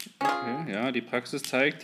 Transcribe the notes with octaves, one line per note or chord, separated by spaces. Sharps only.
C#4 F4 G#4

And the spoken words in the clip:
okay, ja, die Praxis zeigt.